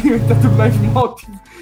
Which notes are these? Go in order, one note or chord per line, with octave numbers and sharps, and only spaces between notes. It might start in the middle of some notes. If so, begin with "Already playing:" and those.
A2 C#3